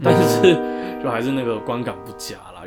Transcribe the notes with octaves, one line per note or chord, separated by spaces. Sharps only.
B3 D#4 G4 A#4